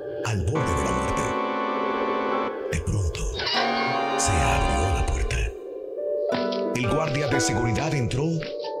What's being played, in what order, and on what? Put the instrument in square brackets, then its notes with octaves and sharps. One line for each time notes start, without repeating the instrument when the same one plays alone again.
[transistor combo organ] A3 C4 C#4 F#4 B4 D5
[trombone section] C#3 [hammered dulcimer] A#3 F#4 C5 [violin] F4 D5 [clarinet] G5
[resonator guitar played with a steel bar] B3
G3
E4 B4 F#5